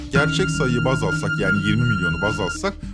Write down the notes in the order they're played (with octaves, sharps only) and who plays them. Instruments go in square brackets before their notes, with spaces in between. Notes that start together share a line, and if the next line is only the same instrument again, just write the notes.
[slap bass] D#3 E3 C#4 [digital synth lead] F6